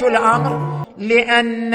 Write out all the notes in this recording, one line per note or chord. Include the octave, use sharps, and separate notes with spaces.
G#5
A#4 C#6
D3 F#5
B5
F4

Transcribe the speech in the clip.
الأمر لأن